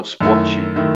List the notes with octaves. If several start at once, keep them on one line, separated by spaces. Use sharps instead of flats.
F#2 D#3 A3 E4
D#3 A3 E4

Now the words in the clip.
do Esporte